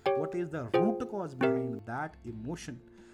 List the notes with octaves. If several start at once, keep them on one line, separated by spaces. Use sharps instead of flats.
G4 C#5 G5
F4 G#4 C5 G5
C4 G4 A#4 E5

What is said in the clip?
what is the root cause behind that emotion